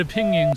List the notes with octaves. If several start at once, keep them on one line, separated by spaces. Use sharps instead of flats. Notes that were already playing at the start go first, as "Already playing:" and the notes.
E5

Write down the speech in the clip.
opinion